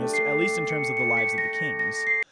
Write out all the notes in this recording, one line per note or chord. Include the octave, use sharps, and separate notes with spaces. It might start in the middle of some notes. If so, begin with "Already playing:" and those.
Already playing: A3 D4 G4
C7
C7
C#7
C#7
B6
A#6
A#6
C7